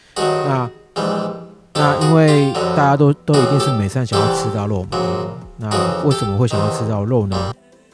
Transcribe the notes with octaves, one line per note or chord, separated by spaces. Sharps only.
G2 D#3 F#3 F#4 G#4
A#1 G#2 E3 G3
F2 C3 F3 G4 A4
F#4 G#4
F4 G4
F2 D3 F#3
B1 A2 E3 F#4 G#4
G4 A4
E2 C3 E3 G3 G4 A4
A#1 A#2 F#3
F2 C#3 E3 F#4 G#4
G4 A4
E2 C3 D#3
A#2 G3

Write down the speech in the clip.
那那因为大家都都一定是每餐想要吃到肉嘛，哦，那为什么会想要吃到肉呢？